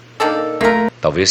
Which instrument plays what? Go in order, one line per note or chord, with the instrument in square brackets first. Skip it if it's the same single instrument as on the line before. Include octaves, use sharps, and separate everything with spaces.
[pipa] D#3 A#3 D4 A4
[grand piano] A3 [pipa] A#3
[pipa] F4 A#4